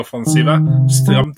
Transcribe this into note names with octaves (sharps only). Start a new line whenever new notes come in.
D#3
C3
G3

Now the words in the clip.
offensive, stramt